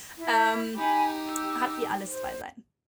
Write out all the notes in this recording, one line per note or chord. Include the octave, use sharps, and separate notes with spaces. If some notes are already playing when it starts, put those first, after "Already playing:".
E4
D#4 G4 G#5 B5
E6
C5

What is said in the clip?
Ähm, hat wie alles zwei Seiten.